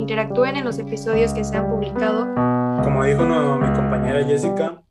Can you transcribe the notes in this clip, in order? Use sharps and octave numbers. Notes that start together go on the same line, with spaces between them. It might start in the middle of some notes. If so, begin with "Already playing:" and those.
Already playing: C#3
G3
C#3
C#2
G3
B3
B2
C#2
B3
C#2
B2
G3